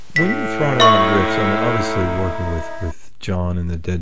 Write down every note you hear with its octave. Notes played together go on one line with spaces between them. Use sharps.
A2 B6
D#4 E4 E5 C#6 F#7